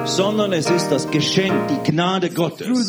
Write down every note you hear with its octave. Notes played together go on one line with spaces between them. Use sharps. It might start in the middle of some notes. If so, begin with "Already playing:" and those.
Already playing: C3 D#3 A#3 G#4
D#3 G3 A#3 A#4
C5
A#2 F3 G#3 A#4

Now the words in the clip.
sondern es ist das Geschenk, die Gnade Through Gottes.